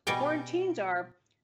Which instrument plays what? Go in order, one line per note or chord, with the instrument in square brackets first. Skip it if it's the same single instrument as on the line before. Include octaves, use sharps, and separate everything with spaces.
[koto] B2 G3 D5 D#5 G5 G#5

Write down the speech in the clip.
Quarantines are